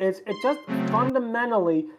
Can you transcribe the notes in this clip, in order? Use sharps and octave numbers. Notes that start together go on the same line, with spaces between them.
C6
C#3 F#3 A3 C4